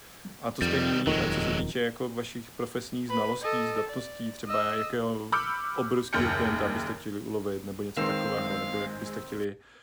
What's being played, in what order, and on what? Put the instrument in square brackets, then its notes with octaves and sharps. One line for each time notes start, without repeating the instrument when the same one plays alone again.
[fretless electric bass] F2 [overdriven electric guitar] D#3 G3
[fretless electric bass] D#1 F2 D#3 [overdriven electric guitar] F#3 G#3
[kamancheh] B4 B5
A4 D#5
D5
D#5 E6
[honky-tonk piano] B5 D6 E6 F6 G6 C#7
F#1 D#2 F6 G6 C#7
[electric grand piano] D#3 E7 [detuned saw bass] G#3 [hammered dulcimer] C4 C5 [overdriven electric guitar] F5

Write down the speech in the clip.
A to stejný, co se týče jako vašich profesních znalostí, zdatností, třeba jakého obrovského klienta byste chtěli ulovit, nebo něco takového, nebo jak byste chtěli